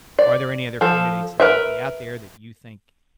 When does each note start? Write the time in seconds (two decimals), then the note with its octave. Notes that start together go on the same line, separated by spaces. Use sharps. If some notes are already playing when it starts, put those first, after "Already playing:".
0.19 D5
0.81 F3 A4
1.40 A#4 B4 E5